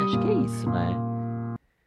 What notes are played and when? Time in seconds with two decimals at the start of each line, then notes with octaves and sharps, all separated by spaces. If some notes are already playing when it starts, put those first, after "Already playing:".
Already playing: G3 D#6
0.13 A#2
0.40 A#2
0.66 A#2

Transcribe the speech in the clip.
Acho que é isso, não é?